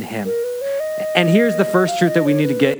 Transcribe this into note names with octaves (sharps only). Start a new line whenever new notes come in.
A#4
B4
C#5
D#5
F5
D#5
C#5
B4